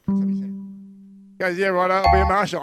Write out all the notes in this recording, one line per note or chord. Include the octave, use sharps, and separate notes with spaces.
G3
D2 F5 G5 A5 C#6